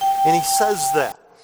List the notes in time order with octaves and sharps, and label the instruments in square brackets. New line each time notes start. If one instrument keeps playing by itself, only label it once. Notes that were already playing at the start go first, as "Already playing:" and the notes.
[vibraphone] G5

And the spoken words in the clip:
And he says that.